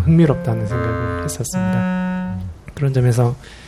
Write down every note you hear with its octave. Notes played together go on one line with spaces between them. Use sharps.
F3
F2
F#3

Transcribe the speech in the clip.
흥미롭다는 생각을 했었습니다. 그런 점에서